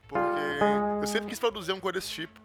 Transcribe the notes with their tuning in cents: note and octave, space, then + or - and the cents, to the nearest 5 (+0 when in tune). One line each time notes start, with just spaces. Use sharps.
G3 +5 F4 +0 G#4 +40
G#3 -10 G#4 +0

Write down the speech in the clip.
Porque eu sempre quis produzir uma coisa desse tipo.